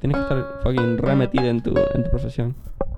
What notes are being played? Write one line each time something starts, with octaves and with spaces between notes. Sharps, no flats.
C#4
B4
G3
G#5
C#5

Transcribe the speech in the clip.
Tienes que estar fucking remetido en tu, en tu profesión.